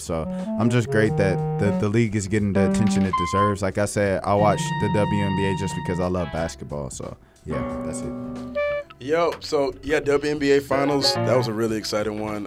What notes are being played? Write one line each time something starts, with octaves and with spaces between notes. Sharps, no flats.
F#3
A3
B2
C#3
D#3
F#3
G3
C6
D3 E3 F3 A#5
A3 E4 G#5
B2 G3 C#5
D5
E4 B4 C5
G#4 G#5
E4 F#4 G#4 C#5 G#5
A#2 F3
B2 F#3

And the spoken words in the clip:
So I'm just great that the the league is getting the attention it deserves. Like I said, I watch the WNBA just because I love basketball. So yeah, that's it. Yo, so yeah, WNBA finals. That was a really exciting one.